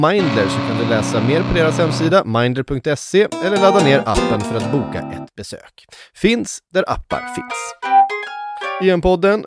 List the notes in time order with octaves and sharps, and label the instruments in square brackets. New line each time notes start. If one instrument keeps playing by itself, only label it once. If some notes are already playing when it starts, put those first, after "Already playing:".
[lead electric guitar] B1 C#4
[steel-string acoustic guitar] E4
D#2 A#4 G5
A#2 E3 G#3 G4 C#5 F5
D#2 G#2 F3 B3 G4 C5
A#3 E4
D2 A2 C4
[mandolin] B3 F#5
A#4 C5 F5 D#6
C4 G4 B4
G#4 C6
G#5 F6
G4 C#5 D5 F5